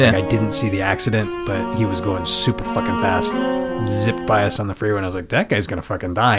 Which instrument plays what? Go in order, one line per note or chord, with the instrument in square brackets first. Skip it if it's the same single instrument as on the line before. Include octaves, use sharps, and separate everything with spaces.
[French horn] D#3 [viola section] C#4
[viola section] C#4
F#4
F4
[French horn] F#3 [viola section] A#3
[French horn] F#3
[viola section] A#3
[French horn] G#3
[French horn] F#3 [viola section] C4
[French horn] F3 [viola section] C4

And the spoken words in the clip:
Like Yeah. I didn't see the accident, but he was going super fucking fast, zipped by us on the freeway, and I was like, "That guy's gonna fucking die."